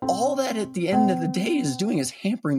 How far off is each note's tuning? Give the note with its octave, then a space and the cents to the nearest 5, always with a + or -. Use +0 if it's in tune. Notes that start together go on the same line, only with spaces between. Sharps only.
C4 +0
C4 -45